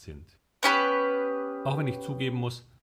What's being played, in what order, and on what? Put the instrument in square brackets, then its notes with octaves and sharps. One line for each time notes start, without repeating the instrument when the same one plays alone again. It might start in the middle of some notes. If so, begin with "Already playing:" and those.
[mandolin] B3 C#4 G4 B4